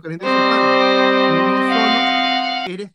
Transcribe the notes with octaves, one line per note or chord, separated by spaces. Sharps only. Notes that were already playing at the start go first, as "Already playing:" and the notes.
G3 C4 C5 D#5
F5 F#5